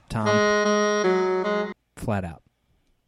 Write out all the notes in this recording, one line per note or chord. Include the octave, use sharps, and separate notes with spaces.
G#3
G#3
F#3
G#3